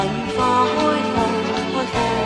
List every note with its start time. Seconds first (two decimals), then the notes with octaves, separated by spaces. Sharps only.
0.22 A4
0.66 A3 C4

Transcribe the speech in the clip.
花开放，开放